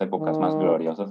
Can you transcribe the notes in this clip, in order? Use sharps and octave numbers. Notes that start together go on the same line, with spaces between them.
D#3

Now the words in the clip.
épocas más gloriosas